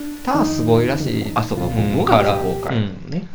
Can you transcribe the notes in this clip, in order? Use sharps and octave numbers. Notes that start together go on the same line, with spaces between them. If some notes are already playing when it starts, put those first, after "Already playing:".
Already playing: D4
F2 D#3 D#4
C2 F4
A#2
G4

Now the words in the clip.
ターすごいらしい。あ、そうか、ん5から月公開だもんね。